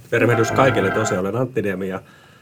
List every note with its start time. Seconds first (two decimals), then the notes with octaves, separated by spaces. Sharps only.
0.19 C4
0.31 F4 G4 E5 F5 G5
0.50 G#1 A2
0.94 G#3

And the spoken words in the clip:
Tervehdys kaikille. Tosiaan olen Antti Niemi ja